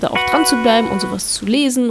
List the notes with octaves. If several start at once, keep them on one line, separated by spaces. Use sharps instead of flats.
F#4 B4 F#5